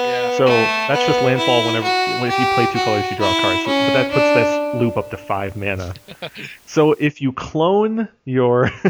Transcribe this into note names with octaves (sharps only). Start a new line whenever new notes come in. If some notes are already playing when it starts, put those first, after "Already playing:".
Already playing: B3
A3
B3
E4
F#4
G4
F#4
E4
C#4
D4